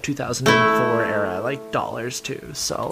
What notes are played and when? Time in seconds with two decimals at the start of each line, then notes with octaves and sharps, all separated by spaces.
0.46 A3 E4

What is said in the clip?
2004 era, like dollars too. So